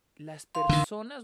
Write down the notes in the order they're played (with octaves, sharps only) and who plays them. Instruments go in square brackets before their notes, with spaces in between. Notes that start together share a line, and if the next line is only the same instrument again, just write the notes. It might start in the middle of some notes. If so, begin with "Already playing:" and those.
[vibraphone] F5 C6
[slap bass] D3 D#3